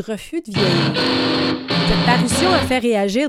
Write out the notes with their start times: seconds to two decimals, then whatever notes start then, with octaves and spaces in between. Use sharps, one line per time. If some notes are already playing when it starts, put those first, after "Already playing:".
0.56 C#3 F#3 G3 A3 A#3 C4
0.96 C4 D#4 F4 G#4 A#4 B4
1.70 E3 F3 C#4 D4 G#4 C5
2.31 F#2 A#3 C4 C#5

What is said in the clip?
refus de vieillir. Cette parution a fait réagir